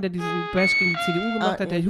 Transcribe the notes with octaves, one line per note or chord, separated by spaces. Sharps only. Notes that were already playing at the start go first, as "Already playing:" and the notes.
G#4
C#7
F5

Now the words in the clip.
der diesen Bash gegen die CDU gemacht Ah, hat, der mhm.